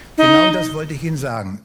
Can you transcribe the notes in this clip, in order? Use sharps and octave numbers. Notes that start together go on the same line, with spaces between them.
D#4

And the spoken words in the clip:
genau das wollte ich Ihnen sagen.